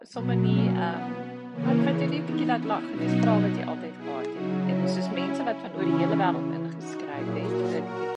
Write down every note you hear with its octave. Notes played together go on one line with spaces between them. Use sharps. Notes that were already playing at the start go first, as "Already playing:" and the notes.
B2 F#3 B3
A#3 C#4
B3
C#3 E3 A#3 C#4
B3 D#4
C#4 E4
B2 F#3 D#4 F#4
E4 G#4
C#3 F#3 D#4 F#4
C#4 E4
C#4 E4
C#3 E3 C#4 E4
D#4 F#4
A#2 F#3 E4 G#4
F#4 A#4
F#4 A#4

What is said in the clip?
sommer nie ehm um, wat wat jy net 'n bietjie laat lag en dis vrae wat jy altyd gehad het. En dis soos mense wat van oor die hele wêreld ingeskryf het vir die